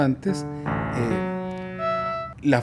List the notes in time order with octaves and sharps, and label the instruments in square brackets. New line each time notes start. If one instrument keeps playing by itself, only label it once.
[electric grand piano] D3
A1 D2
F#3
[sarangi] E5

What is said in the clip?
antes, eh, la